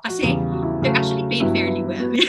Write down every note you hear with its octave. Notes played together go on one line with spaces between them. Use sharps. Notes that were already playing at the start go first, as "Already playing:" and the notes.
F#4
E2 C#3 G3
F#4
E4
C#3 F#3 A3 F#4
G2 F#3 B3 E4
E4
B3 F#4